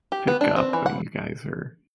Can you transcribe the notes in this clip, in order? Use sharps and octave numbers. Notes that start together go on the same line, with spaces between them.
G4
B3
D4
C4
E3
F#5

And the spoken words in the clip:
pick up and you guys are